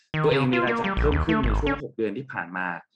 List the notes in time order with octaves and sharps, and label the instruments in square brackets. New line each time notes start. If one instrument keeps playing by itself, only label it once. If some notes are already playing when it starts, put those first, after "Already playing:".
[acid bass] D#3
C#3
F4
A#3
G3
A#1
D#2
A3
G#1
C#4